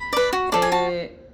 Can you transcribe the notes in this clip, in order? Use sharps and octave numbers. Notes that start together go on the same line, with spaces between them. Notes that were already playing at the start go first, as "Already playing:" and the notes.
Already playing: B5
B4 D5
F#4
A4 D5
G#5
F#4 A5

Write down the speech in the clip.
É,